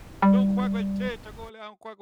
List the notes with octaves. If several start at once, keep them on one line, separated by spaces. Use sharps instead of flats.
G3